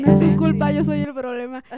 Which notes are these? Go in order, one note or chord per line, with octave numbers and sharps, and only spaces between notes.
F2 D3 G3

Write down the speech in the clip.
No es su culpa, yo soy el problema.